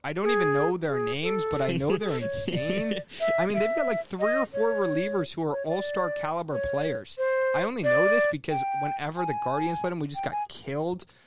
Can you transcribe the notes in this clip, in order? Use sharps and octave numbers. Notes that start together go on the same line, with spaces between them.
G#4
G#4
A4
G#4
G#4
A4
C#5
D5
E5
E5
D#5
C#5
C#5
D5
C#5
C5
D5
G5
G#5
G5
G#5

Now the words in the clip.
I don't even know their names, but I know they're insane. I mean, they've got like three or four relievers who are all star caliber players. I only know this because whenever the Guardians played them, we just got killed